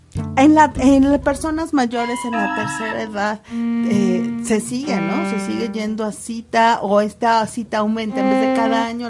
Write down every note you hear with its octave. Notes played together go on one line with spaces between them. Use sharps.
F#2 D3 A3
G1 D2 B2 C4
B5 C6
C4 D#4 F5 A5 A#5 E6 G#6
A#3
G3
C4